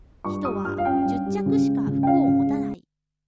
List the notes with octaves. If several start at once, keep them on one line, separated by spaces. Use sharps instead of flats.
G2 C#6
G3 D#6
G2 F6
F5
C#4 G5
G2
G3
C#3
G#3
C#3
G5
C#4 F5
C#3
G#3